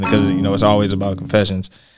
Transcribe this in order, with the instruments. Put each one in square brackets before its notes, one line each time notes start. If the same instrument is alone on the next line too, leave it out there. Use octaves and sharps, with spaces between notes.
[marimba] F#2 C#3 E3 A3 C#4